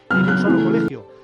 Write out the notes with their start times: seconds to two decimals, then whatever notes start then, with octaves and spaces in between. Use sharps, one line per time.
0.10 C#3 F#3 B3 F6
0.28 F#6
0.45 C#3 E3 A3